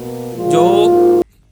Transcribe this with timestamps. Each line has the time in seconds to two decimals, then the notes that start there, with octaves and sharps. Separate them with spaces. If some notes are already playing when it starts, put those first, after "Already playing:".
Already playing: B2 A#3
0.34 A#2 F3 G#3 F4
0.87 G#2 F#3 A#3